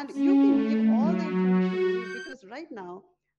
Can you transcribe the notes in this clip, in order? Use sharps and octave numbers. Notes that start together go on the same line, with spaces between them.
C#4
A3
F#3
F#4
G6